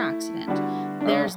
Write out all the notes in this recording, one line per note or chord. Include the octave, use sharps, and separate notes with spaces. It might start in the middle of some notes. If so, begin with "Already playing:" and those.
Already playing: A3 E4
D3 G3 B3 D4 F#4
D4